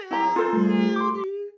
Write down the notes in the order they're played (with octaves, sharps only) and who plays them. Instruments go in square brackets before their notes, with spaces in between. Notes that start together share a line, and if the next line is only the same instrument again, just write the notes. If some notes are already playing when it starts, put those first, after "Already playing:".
[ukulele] E4 A#5
F4 A4 C5
[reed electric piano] G3 A3
C6 D6